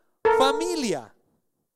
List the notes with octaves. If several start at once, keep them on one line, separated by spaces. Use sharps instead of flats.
A4 A#4